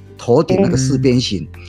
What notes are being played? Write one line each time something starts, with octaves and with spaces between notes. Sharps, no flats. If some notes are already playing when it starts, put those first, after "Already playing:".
F#3
G3
F3
C3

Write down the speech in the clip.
头顶那个四边形，